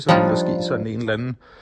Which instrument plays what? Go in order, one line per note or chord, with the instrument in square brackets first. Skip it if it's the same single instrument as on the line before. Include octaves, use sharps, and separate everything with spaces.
[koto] F3 G3 D4 D#4 F4